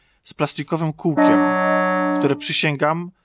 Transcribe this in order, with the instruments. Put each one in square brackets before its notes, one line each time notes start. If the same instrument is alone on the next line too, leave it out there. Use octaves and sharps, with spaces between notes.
[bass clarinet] F#3 [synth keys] D4 D#5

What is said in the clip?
z plastikowym kółkiem, które przysięgam,